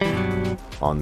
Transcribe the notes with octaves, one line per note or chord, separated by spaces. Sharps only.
G2 B2 E3 F#3 G3